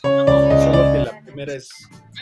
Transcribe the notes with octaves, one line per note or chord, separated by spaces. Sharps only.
C#3 C#5
C#2 D5
C#2 D#5
C#2 D5